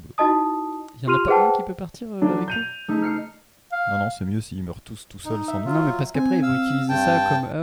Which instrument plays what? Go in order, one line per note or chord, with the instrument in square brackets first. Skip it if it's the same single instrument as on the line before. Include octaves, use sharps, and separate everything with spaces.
[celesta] D#4 E4 F#4 D#5 A5 D#6
F4 G4 C6 F6 D#7 F7
G#4 B4 C5 F#5 G5 A5
[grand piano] D3 F#3 D4
G6 D#7 F7
[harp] A3 D#4
F6 C7 C#7
[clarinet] F5
[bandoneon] D#4
[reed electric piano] E5
[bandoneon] F#3 F4
[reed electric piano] C4 [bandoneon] G#5
[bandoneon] F5 E6
G2 G5 A5